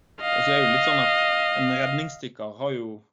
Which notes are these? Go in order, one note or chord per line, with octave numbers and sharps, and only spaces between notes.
D#5 F5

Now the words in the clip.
Ja, så er det jo litt sånn at En redningsdykker har jo